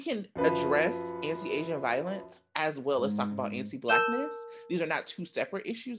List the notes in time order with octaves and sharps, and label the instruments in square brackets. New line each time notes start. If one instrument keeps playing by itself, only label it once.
[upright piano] F#2 F3 B4
[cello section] G#2
[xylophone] A#4 A5 E6 G6 E7 G7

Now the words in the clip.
can address anti-asian violence as well as talk about anti-blackness. These are not two separate issues.